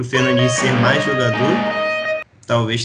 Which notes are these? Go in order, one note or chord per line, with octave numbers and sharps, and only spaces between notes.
B4
C#5
D#5
G2 G3 B3 D#4 C#5
B4
C#5
D#5
A#2 G#3 D#4 D#5
D#5
D#5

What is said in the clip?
o Fernandinho ser mais jogador, talvez